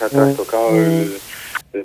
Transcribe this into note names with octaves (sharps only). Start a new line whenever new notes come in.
C#3
E3